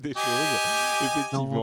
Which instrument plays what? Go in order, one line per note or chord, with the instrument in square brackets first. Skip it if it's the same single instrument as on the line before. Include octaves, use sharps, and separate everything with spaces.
[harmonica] G4 D#5 G#5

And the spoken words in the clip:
des choses. Effectivement.